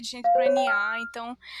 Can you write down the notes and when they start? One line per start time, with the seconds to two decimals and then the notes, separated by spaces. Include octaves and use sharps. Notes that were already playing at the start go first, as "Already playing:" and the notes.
0.24 F5
0.35 C5
0.46 C#5
0.57 G5
0.67 F6